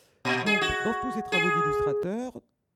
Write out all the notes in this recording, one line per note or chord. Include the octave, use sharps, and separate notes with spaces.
A#2
G#4
F#4
G#4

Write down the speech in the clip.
Donc, dans tous ces travaux d'illustrateur,